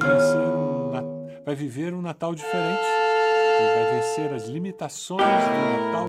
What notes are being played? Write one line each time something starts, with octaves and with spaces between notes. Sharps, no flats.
E2 D#3 B3 C#4 F4 F6
A4 F5
A2 B3 E4 G4 A#4 D#5